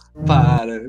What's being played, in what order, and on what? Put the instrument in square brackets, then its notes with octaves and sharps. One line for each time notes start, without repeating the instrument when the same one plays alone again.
[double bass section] F2 C3 D#3